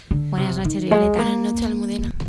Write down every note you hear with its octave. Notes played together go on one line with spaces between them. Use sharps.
D3
C3
D#3
G#3
A#3